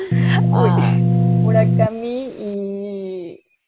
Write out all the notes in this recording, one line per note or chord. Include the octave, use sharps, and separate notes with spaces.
B2 F3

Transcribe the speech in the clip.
a Murakami y